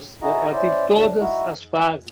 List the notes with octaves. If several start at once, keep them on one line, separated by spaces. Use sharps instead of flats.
D#4 E4 F#4 G#4 D#5 A#5
C#4 E4 C5 D5
D2 A2 D4
D#4 E4 F#4